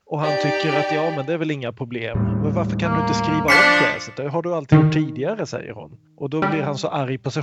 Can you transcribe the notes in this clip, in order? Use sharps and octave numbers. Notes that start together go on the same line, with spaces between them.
D#4 G4 D5
D#2 A2 G3
A#3
F3 D4 G6 B6 C#7
D#3
G3